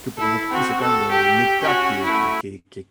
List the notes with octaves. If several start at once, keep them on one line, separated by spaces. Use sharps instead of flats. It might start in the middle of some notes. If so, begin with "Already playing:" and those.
E4 A4
C4 F#4
A4
G4
C#4 F#4
A3 E4